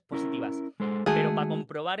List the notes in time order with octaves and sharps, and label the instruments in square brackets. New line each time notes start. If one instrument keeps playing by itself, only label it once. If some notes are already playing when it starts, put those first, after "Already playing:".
[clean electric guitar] C#4 E4 A#4
G#3 A4 C5
[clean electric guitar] D#3 G#3 [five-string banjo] A3 F#4 G#4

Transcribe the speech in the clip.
positivas. Pero para comprobar